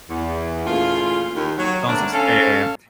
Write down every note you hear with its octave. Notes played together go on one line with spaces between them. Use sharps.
E2
A#2 C#3 E3 A3 F4
D#2
F#3
D3 A3 B3 C4 D4 A#4
C#4 A4 F5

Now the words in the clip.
Entonces, eh,